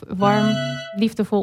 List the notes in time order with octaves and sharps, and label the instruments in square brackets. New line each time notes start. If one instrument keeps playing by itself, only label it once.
[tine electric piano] C#3 B3 [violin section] E5 F#6